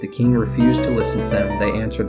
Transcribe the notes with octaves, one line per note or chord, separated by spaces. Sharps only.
D#4
C#5
A4
A3
D5
A#5
D6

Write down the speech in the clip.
the king refused to listen to them, they answered